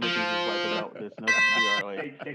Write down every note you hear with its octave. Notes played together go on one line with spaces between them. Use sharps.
F3
C5 B6